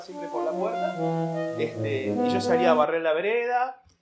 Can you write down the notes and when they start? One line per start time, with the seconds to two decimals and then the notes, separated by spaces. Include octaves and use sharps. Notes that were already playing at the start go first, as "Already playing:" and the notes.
0.11 D4
0.32 F4
0.50 F#3
0.73 F5
0.94 E3
1.34 D#5
1.51 A#2
1.71 A2
1.96 G#2
2.14 B3
2.38 B3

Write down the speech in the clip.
siempre por la puerta. Este, y yo salía a barrer la vereda